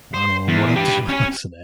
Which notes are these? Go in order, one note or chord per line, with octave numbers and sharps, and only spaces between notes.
C5
E2
G4 B4
C#4 G#5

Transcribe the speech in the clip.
あの、もらってしまいますね。